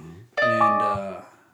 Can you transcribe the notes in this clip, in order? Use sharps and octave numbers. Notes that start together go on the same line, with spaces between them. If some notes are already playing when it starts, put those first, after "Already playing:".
D5 D#5
G#5 C#6 D6